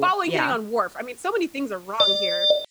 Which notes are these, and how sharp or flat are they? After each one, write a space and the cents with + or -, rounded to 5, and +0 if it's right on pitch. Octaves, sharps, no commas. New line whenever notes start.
D5 +35